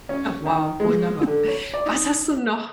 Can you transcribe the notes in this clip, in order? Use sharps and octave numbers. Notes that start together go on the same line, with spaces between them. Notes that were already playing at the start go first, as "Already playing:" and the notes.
C#4
D#3
G#3
D3
C#5
D5
D#4